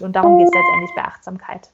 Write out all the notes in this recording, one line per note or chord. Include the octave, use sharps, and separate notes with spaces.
F4
C6